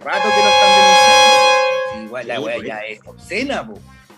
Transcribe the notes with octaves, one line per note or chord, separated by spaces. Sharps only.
C5 C#5 G#5